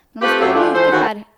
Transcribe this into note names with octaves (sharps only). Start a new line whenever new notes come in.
A3 C4 F4 G4 B4
F#2 F#3 A3 C4 E5 F5
F3 G#3 A3 D4 E4 F4
E3 G#3 A4 C5
D#2 F#4